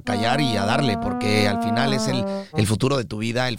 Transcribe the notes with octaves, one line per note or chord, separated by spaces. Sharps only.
B3
A#3
B3
A#3
G#3
A3
F#3
G3
D#3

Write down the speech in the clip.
callar y a darle, porque al final es el, el futuro de tu vida, el